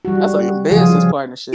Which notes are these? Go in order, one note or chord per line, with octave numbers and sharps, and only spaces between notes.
G3 F#4
C#3 F3 F4 G#4